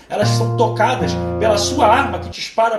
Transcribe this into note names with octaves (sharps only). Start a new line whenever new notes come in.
A#2 A#3 D4 C6
F2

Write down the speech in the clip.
elas são tocadas pela sua arma que dispara